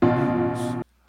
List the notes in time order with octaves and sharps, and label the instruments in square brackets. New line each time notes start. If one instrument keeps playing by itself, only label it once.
[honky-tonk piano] A1 B2 F4